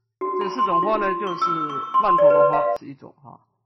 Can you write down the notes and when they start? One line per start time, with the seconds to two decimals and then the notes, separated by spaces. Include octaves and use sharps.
0.21 F#4
0.41 B5
0.59 C6
0.83 F4
1.27 C#6
1.42 E6
1.69 C#6
1.94 C6
2.18 D5
2.30 B4
2.53 F5